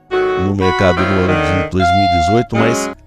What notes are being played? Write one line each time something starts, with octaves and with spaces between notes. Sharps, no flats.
D#3 F#3 A3 F#4
F#4 B5
D#3 C4 E4 F4 C5 C#5
D3 D#3
F5
F#3 G#3 C#4